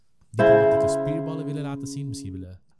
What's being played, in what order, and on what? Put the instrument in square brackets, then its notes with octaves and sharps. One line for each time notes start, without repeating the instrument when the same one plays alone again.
[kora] C#3 E4 C5